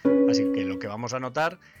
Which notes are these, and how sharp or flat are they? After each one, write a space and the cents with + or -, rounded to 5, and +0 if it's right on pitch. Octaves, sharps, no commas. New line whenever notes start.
C#4 +0 B4 -15